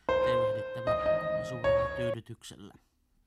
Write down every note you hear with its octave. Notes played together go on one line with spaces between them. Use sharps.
C5
D#5
D#5
C#5